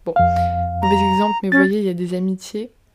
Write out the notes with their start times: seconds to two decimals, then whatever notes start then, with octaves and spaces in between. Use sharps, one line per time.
0.16 F2 F5
0.82 A#5
1.52 C#4 A6